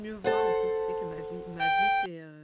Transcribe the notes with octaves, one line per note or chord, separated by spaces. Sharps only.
A4 C5 F#5
G5